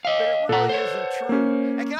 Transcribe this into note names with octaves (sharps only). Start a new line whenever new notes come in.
D#5 F5
A#2 A4 F#5 A#5
C5 C#5
A#3 C#4